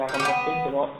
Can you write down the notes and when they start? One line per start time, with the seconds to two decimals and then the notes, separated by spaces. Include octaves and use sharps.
0.09 G4
0.14 C#4
0.20 G4
0.25 B3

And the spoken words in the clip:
a rapporté selon,